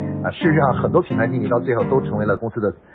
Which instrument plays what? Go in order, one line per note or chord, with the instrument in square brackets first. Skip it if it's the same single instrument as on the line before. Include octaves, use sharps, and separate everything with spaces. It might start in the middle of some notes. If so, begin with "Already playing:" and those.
Already playing: [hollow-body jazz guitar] G2 D3 A3 C4 D#4
F2 D3 G3 D4
C3 F3 C4
D#2 D3 G3 A#3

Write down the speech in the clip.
啊，事实上很多品牌经理到最后都成为了公司的